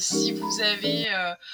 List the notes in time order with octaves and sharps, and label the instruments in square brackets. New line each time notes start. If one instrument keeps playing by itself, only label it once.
[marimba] F3 G#3 C#4 D#4 G4 A#4
A#5 B5
E3 C#4 D4 G#4 B4 D5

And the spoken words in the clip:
Si vous avez euh,